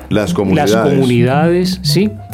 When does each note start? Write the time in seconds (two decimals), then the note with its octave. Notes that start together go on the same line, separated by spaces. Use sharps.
0.11 C3
0.28 F3
0.50 F3
0.72 F#3
0.84 F#3
0.95 F3
1.18 E3
1.33 E3
1.40 F3
1.63 F#3
1.84 D3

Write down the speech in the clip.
las comunidades. las comunidades, sí,